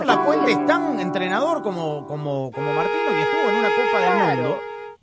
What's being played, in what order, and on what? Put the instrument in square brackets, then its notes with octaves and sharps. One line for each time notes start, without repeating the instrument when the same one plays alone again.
[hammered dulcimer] D3 G3 E4 F#4
[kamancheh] G#4 A#4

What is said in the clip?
se Lapuente es tan entrenador como, como, como Martino y estuvo en una Copa del Mundo.